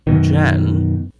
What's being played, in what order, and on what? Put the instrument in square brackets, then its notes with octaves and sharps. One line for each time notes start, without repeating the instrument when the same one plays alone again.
[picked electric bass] F#2 B2 D#3